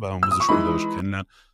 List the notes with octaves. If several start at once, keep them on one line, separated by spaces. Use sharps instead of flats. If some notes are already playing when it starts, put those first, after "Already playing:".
E6
D#6
C#6
E3 G#3 D#4 B5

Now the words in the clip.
weil man muss es spielerisch kennenlernen